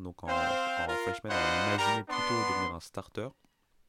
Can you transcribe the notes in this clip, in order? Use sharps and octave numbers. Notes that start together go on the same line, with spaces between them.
C4 C5 F5
F4 A#4 F5
D4 F4 B4 C5 D#5 F#5
G3 A#4 A#5
B3 D4 C6